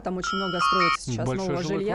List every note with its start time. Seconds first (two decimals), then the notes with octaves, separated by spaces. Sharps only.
0.24 E6 F6
0.59 C#6 D#6 F6
0.79 D#6 E6 A#6 C#7 D7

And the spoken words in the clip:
там очень много строится сейчас Большой нового жилой жилья.